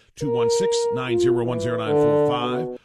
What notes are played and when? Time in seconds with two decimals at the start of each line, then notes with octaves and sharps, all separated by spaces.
0.22 A#4
1.08 F4
1.44 E3
1.86 D3
2.39 B2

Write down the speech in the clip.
216-9010945